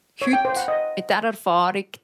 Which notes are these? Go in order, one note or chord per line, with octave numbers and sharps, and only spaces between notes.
C#5
G5
C5
F#5
D#5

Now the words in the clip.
heute mit dieser Erfahrung